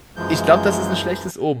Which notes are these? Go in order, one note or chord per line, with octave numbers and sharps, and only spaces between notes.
F#2 E3 F3 G#3 G6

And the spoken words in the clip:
ich glaube, das ist ein schlechtes Oben.